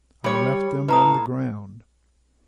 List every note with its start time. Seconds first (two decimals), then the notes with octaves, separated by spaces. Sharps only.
0.24 G3 C#5
0.88 A2 B4 A#5 D#6